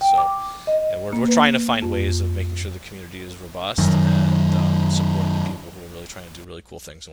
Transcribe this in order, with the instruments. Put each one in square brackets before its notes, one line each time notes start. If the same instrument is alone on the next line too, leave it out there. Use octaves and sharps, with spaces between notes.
[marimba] G5
D6
D#5
A#3
B4
F2
[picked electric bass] F#2 D#3